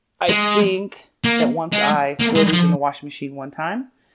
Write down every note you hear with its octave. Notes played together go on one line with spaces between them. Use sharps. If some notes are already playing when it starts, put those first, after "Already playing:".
G#3
A#3
G#3
A#3
G#3
F3